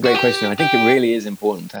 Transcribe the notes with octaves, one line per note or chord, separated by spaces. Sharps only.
F#4
G4
G4